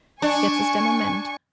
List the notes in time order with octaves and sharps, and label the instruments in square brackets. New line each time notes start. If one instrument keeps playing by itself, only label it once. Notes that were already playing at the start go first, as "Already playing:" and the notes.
[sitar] D4 [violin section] G#5 C#6